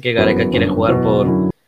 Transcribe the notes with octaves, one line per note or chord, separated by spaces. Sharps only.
G1 F#2 E3 B3 F#4
G1 F#2 D3
E2 B2 F#3
F#2 D3 F#3 C#4 E4